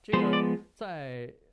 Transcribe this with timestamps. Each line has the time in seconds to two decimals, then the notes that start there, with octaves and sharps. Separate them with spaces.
0.13 F3 G#3 B3 C5
0.33 D5